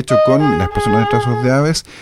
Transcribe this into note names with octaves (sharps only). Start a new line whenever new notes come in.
D#5
G#4
G#4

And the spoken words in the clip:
hecho, con las personas de trazos de aves